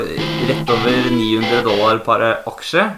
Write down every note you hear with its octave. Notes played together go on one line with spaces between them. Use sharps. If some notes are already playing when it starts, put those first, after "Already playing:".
D#3 A3 E4 F4 C5
A2 C3 A4 A#4 F#5 G#5
B3 C4 D#4 G4
E4
F4 B4 F5 G5
C5 C#5 D#5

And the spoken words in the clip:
rett over 900 dollar per aksje.